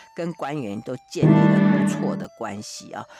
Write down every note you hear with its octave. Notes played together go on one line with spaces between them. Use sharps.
D#3 G3 A3 D4 E4